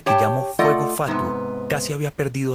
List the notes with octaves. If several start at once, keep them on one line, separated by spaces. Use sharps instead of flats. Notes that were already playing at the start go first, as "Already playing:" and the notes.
G4 C#5 G5 A5
A3 F4 A4 D5 D#5 F#5
G#2 C3 B3